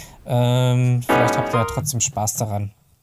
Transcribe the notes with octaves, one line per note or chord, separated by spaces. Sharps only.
A2 G3 B3 C#4 D#4
A#4 C6 D#6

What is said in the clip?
Ähm, vielleicht habt ihr ja trotzdem Spaß daran.